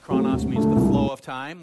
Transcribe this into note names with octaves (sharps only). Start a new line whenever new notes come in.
F#3 A3 C4 F#4
D2
D3 A3 D4
C2